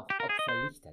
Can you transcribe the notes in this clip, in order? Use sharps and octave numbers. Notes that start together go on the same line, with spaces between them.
G4
A#4
G#4
D#5
C5